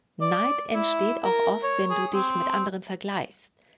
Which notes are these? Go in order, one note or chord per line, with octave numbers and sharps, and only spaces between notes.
D5
E4
A#4
C#5
G#4
C4